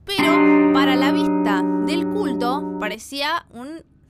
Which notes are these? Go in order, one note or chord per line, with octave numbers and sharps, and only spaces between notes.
F#3 D4 D#4 G4 C6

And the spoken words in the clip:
Pero para la vista del culto parecía un,